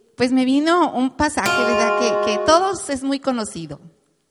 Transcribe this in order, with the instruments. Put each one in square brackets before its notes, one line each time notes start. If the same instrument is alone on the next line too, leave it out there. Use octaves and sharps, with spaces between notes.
[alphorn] G#3 [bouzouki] F4 [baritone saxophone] F#4